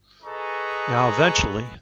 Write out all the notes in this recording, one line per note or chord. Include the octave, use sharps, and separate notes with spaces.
G#4 A4 B4 D#5 A#5 C#6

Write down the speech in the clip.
Now, eventually,